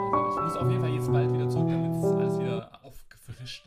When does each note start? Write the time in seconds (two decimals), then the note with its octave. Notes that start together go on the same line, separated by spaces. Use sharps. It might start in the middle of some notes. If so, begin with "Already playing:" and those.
Already playing: G3 G5 B5
0.13 D4 C#6
0.37 E6
0.61 B2
1.08 B2
1.56 E3
2.03 G3